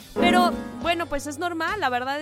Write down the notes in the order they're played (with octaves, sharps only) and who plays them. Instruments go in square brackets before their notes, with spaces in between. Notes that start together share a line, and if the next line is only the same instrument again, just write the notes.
[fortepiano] G#3 A#3 B3 C#4 D#4